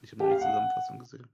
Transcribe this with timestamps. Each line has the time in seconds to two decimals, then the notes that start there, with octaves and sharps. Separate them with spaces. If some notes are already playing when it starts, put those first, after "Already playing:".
0.20 G4
0.31 F5
0.41 F#5